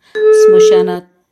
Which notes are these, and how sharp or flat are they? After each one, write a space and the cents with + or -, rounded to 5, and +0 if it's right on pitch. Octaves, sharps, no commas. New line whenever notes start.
A4 -35